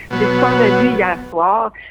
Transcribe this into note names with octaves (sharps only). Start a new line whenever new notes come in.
B2 F#3 B3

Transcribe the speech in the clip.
c'est ce qu'on a vu hier soir.